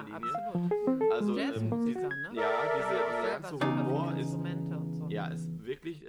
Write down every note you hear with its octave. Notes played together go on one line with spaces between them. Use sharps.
E6
F5
F3
G#4
C4
A4
G#3
C#4
A2
A#3
F#4
G#6
A4 A#4 D5 E5
E2 C#3 D#4 D5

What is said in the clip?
Linie. Ja, absolut. Mhm. Also, Jazzmusiker, ähm, ne? Ja, diese, ja dieser ganze Humor ist, so. ja, ist wirklich,